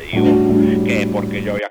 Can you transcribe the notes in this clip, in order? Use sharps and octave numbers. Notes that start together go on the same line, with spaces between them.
A2 G3 D4 F#4
A2 G3 D4 F#4